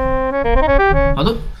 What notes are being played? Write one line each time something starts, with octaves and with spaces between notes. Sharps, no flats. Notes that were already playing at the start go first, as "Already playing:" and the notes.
Already playing: C4
C#4
A#3
C4
D#4
C#4
G4
C#4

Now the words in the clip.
好的，